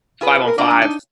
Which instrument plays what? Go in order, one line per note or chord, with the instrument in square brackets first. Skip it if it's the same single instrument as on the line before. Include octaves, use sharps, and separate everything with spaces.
[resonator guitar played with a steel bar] F4 G#4 B4
[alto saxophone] A#4
[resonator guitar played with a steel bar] A#3 F4 D5 [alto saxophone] D4
[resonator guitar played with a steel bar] G#3
D#4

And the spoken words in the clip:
five on five